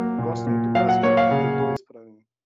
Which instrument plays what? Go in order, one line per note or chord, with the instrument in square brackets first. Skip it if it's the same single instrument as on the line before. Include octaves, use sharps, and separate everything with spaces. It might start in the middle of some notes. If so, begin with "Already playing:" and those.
Already playing: [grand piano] F#3 A#3
A#2
A#2
F#3 F5
F#5
A#3 C#5
F5
C#3
C#3